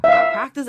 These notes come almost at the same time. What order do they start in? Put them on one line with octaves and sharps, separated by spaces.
E5 F5 E6